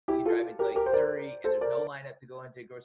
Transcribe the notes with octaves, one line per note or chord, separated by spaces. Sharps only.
E4 G4
F4 A4
G4 A#4
G4 A#4
C5
A#4 D5
A4 C5
A#4 D5